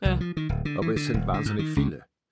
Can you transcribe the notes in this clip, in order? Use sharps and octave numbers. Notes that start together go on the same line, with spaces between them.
C2
F3
D#3
D1
D3
E3
D3
D#1
D3
G#2
D#3
C#2